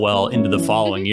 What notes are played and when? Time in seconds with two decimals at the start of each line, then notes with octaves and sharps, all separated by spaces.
0.12 A#3
0.34 F#2 C#5
0.56 E3